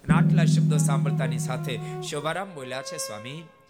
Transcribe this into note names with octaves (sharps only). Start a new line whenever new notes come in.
D#3 F3 G3 B3